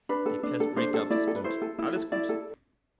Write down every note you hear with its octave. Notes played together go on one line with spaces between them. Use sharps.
D4 B4
A4
D4
A4
D4 C5
A4
E4 D5
A4
B4
E4 C5
A4
E4
A4
E4 D5
A4